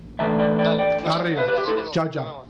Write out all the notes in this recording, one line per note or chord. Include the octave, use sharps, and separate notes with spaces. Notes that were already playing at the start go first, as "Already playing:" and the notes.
A2 E3 A3 D4 E5 A5
D5 G5
D5 G5
D5 G5
B4 E5
G4 B4
G4
E4 A4